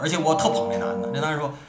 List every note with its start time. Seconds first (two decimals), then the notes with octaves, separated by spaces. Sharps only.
0.20 G3
0.43 A#2 A#4